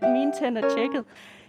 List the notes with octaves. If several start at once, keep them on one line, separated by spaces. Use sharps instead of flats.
G4 E5 F#5
C#4 A#4 C#5